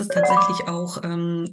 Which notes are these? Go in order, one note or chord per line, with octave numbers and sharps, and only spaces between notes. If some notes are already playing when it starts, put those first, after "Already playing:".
C#5
D5
F#5
B5
D6